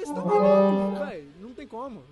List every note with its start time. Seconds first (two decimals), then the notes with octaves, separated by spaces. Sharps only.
0.06 D4
0.14 F#3
0.22 F3
0.29 G#4
0.37 G3